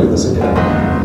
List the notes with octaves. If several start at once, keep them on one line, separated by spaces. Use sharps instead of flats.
F#2 D3 F4
A#1 B3 B4 D#5 C6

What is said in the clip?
do this again.